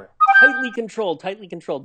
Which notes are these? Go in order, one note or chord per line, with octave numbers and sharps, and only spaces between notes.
D#6
G5
G6